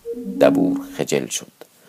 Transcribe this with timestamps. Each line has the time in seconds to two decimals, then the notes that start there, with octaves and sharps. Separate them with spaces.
0.05 A#4
0.15 B3
0.24 G3
0.34 C#4